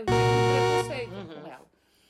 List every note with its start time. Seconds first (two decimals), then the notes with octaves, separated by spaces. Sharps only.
0.08 C2 A#2 F#4 A#4